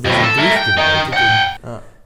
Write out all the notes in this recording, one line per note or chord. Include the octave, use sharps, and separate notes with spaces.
F2 A2
A4
A3 A#4
G5
D#4 G5
F#5 G5